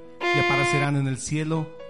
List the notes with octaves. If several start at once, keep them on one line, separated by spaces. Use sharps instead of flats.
F4